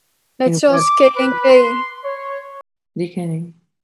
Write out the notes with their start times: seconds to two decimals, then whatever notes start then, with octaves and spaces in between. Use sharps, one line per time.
0.74 D6
1.15 B4
1.50 C6
2.04 C#5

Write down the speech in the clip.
Net zoals K&K. Die ken ik.